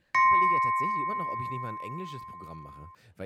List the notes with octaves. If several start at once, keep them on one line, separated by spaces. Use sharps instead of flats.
C6 A#6 C#7